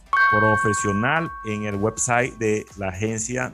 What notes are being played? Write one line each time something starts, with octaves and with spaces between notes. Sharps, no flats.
C#6 G6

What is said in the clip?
profesional en el website de la agencia